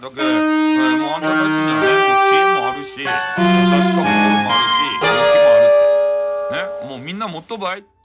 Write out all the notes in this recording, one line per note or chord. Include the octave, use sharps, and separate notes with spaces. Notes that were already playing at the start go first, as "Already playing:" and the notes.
D#4
D#3
G4
C#5 F#5 A5
F#3 F4
G#2 D4 F#4 G#5
A#3 C6
A#3 G#4 D5